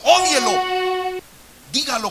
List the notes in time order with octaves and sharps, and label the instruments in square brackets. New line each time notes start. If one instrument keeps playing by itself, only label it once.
[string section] F#4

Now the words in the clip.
ódielo. Dígalo